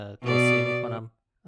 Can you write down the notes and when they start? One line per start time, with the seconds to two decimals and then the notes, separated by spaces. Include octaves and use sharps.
0.23 B2 B3 D5